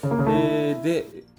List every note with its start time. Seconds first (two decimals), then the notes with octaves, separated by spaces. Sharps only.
0.03 C#3
0.11 A#3
0.19 C#3
0.26 A3
0.34 E4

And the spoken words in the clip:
えー、で、